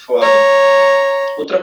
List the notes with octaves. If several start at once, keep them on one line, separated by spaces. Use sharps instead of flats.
C#5 A#5